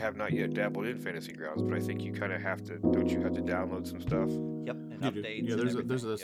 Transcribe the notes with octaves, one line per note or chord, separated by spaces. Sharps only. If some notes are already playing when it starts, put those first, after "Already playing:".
Already playing: F2 C#3
D#3 G#3 B3 F4
G#2 F#3 B3 F#4
F2 F3 B3 D#4 F#4
D#3 A#3 D#4 F#4
A#2 F3 B3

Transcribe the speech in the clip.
have not yet dabbled in Fantasy Grounds, but I think you kind of have to. Don't you have to download some stuff? Yep. And You do. updates. Yeah, and there's a there's a everything.